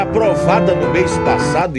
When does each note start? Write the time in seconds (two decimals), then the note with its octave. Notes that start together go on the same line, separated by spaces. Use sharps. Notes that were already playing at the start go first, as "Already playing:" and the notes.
Already playing: C3 E3 C5
0.10 E2
0.24 D3 D5
0.38 F3
0.53 F2 C5
0.67 F2
0.82 B2 B4
0.96 E2 B4
1.11 E2 A4
1.26 B2 B4
1.40 D3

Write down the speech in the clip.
aprovada no mês passado